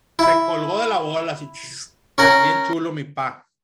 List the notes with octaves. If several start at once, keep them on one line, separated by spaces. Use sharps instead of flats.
E4
C#4 A#4 F#5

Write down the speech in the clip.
Se colgó de la bola así. Bien chulo, mi pa.